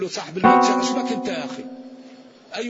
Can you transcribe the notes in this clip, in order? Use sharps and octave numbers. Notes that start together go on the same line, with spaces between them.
B3 C4 F#4